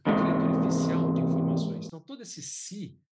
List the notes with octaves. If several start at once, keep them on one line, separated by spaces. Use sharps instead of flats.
E2 G#2 C3 G#3